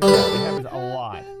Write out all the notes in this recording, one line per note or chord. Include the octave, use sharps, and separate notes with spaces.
G3
B4
A4